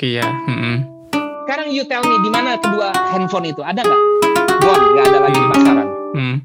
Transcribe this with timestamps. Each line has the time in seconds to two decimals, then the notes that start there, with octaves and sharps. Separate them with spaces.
0.22 E4
1.13 D4
2.03 D#4
2.34 E4
2.63 F4
2.94 F#4
3.84 G#4
4.22 E4
4.35 F4
4.48 F#4
4.61 G4
4.74 G#4
5.05 G4
5.34 D#4
5.54 C#4
5.65 D4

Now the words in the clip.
Nokia. Mm-hmm. Sekarang you tell me di mana kedua handphone itu? Ada nggak? gone, nggak ada lagi hmm. di pasaran. Hmm.